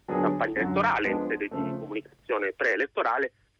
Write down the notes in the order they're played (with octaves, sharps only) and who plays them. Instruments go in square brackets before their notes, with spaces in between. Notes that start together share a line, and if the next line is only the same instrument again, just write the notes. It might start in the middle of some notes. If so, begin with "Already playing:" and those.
[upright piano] D3 F#3 B3 D4 G#4
F#2 D3 F#3
F3 G#3 B3 D4
C#3 F3 A3